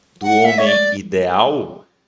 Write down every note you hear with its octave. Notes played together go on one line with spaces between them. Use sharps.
F#5
E5
C#5
D5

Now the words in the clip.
do homem ideal